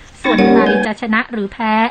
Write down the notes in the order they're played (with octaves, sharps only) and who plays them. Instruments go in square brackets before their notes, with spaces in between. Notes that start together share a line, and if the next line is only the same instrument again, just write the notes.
[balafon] A#3 D#4 G5 [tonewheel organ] C#6 A6 A#6
[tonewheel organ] G3 A#3 C#4 [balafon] F#5
[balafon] B4 [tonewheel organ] G#5